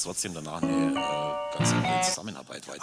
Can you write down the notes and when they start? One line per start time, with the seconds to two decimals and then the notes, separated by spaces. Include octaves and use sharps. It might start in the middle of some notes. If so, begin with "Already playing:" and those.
0.63 E3 C#4
0.96 D5 F#5 A#5
1.60 A#2 F3
1.85 C#5 F#5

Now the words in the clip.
trotzdem danach eine äh, ganz normale Zusammenarbeit weiter.